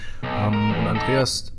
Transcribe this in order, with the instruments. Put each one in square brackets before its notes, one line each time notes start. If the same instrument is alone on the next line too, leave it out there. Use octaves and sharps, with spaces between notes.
[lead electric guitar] B1
A#4
E2
D#4 A4